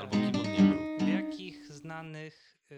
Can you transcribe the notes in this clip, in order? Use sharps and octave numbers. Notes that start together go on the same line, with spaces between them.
B2 G#3 C4 D#4
D4
D#4
G2 D3 G3 B3
D3 G3 B3